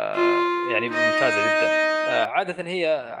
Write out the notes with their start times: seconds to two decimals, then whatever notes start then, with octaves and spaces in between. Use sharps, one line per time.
0.14 F4
0.89 D#4 D#5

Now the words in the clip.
يعني ممتازة جدا. آه، عادة هي